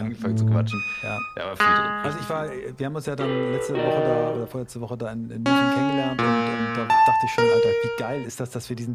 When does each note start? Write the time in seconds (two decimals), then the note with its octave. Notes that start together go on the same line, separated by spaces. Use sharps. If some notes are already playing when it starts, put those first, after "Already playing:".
0.20 A2
0.71 D#6
1.60 G#3
3.21 G4 A4 B4
3.75 D#3 F#4 G4 D5
5.46 C#4
6.19 A#2
6.90 A5
7.38 A#4